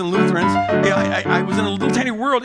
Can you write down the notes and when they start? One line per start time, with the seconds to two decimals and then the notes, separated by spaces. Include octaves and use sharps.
0.14 D3 F#3 A3
0.41 G2 B5
0.55 F5
0.69 D3 F#3 A3 D#5
0.83 D5
0.96 G2
1.25 D3 F#3 A3
1.52 G2
1.80 D3 F#3 A3